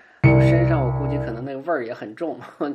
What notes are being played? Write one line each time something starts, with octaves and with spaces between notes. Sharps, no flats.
C2 C#7